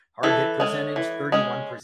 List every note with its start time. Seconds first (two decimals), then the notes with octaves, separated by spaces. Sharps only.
0.23 E3 A4
0.60 G#3 C#4
0.96 E3
1.32 G#3 C#4